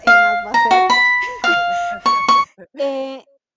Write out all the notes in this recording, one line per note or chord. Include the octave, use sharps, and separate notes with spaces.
F5
A#5
F#4
B5
F5
C#6
C#6